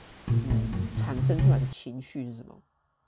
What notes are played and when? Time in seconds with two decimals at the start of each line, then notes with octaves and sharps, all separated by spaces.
0.28 A#2
0.50 A2
0.73 F#2
0.95 A2
1.17 C3
1.39 C#3